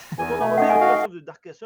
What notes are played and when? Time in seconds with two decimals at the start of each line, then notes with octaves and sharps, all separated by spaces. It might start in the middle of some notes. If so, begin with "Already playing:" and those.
0.19 E2 D#4 G#4 A#4 G#5
0.40 B2 A3
0.58 D#4 A4 D#5 F#5
0.69 G#5
0.81 F#4 F5